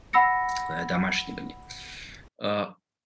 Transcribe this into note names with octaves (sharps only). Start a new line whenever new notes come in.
F#5 B5 E6 A#6 C#7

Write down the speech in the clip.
такое домашнивание. А,